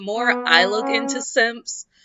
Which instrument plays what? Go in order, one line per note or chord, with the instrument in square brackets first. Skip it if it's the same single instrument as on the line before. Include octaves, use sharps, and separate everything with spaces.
[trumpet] B3
B3
C#4